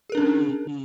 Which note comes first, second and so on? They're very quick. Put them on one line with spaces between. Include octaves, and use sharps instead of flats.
G#4 A#4 D4 C#4